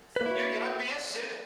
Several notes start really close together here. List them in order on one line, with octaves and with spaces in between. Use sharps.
B4 A#3 E4 F#4 C#5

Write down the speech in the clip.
Diyor ki Rabbi yessir